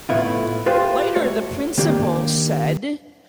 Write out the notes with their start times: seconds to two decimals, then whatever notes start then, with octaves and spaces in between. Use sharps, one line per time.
0.09 A2 A3 B3 E4 F4
0.66 F4 G4 B4 C5 F5 G5
1.16 A3 F#4 C#5
1.78 D#3 A#3 D4 G4